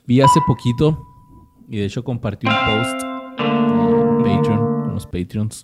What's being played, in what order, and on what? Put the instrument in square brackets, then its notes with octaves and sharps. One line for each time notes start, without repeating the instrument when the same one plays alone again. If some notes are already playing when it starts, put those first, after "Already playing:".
[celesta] B5
[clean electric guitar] C4 E5 F5
[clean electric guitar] D3 A3 [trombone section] A#3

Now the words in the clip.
vi hace poquito. Y de hecho compartí un post ahí en Ujú. Patreon, con los Patreons.